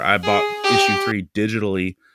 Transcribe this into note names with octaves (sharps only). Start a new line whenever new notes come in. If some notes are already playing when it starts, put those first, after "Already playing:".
G#4
G4